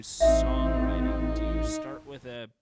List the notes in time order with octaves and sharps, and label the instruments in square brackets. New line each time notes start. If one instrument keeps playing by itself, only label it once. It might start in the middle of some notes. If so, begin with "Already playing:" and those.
[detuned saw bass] A1 [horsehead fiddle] C4 [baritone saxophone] D#4 [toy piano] E5